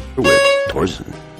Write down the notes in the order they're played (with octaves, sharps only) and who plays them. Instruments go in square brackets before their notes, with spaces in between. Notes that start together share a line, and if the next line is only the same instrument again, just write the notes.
[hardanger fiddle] C#5